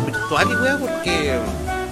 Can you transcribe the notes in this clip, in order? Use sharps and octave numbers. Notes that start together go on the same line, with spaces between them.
F#6
C#6
C6
D6
F#6